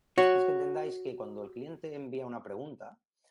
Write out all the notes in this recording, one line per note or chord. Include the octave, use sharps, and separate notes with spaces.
F#4 C#5